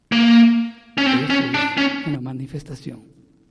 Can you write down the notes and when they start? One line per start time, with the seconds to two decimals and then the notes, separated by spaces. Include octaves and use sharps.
0.12 A#3
0.98 C#4
1.06 C4
1.30 C#4
1.54 D4
1.77 C#4